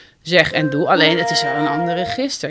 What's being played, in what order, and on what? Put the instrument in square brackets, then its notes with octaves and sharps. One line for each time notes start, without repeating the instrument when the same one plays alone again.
[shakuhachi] C5
[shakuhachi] D4 [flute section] E4 A#4
[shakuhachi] F5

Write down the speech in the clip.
zeg en doe. Alleen het is wel een andere register.